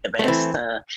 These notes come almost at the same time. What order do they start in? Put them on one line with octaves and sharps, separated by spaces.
A3 C4 E3